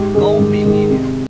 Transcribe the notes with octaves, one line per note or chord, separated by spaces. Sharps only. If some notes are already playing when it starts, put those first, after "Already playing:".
Already playing: G#2 G4
D#3 G#3 G#4
G#2
D#3 G#3
C3